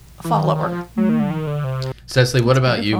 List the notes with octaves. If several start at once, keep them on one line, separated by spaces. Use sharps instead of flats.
E3
D#3
D#3
D#3
F3
F#3
D#3
D3
D#3
D3
C3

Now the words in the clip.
follower. Cecily, what about you?